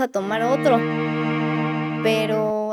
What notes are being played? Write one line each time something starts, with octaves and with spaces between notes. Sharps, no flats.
D#3 A#3